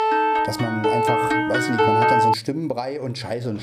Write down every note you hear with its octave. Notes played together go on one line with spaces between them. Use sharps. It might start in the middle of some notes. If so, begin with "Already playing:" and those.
Already playing: A4
D#4
D#4
F#4
A4
D#4
D#4
F#4
A4
D#4